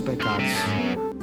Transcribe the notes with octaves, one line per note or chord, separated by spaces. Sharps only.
D2 C6 F6
C3 G3
F#2 A5
G#2
B3
A4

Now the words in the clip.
pecados